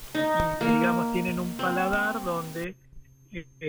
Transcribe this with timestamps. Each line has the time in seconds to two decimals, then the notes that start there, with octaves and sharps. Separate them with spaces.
0.15 D#4
0.61 A#3
1.59 C4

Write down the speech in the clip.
digamos, tienen un paladar donde